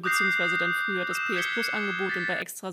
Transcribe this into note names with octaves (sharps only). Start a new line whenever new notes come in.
D6 D#6 F#6 G6 A#6 C7
E6 E7
F#6 G#6 B6 C#7 G7
A6 B6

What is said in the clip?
beziehungsweise dann früher das PS Plus Angebot und bei Extra